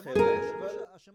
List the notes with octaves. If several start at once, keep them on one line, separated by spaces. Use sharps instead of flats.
G#4 A#4